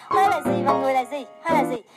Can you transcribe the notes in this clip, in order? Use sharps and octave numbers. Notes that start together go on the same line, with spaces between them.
G#4 C6 C#6
F#5 D#6 F6
A#2 G3 C4
G#4 D#5 F5 A#5 C#6
E3 B3 D4 F4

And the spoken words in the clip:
Hoa là gì và người là gì? Hoa là gì?